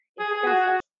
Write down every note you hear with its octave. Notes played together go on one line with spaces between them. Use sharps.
G#4
G#4
F#4
F#4